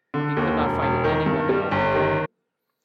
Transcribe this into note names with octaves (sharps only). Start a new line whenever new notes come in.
D3
D#2
E1
E1
D#3
G2
G3
G1
D#3